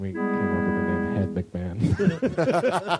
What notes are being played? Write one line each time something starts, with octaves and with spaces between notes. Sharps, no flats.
G3 G#3 B3 E4 G#4